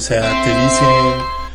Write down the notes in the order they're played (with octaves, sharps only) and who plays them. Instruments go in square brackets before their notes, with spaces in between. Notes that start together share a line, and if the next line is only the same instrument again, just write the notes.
[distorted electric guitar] C4 [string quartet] E5 C6